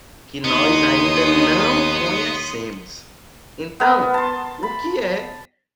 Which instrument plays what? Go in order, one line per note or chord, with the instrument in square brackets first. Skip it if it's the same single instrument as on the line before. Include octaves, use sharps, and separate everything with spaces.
[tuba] D#2 [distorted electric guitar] B3 [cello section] D#4 C#5 [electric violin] C6 D#6
[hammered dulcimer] B3 A#4
A5 C6
B5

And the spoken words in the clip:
que nós ainda não conhecemos. Então, o que é